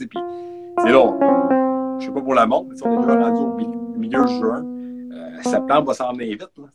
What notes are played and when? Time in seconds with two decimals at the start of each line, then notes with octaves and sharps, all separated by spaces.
0.16 F4
0.77 F4
0.84 E4
1.05 C#4
1.21 C#4
1.28 C4
1.51 C4
2.85 A#3
2.97 B3
3.08 A#3
4.14 C4
4.20 B3
5.46 B3
5.55 C4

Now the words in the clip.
Puis, je sais pas pour le monde, mais on est déjà rendu au milieu, milieu juin. Euh, septembre va s'en venir vite.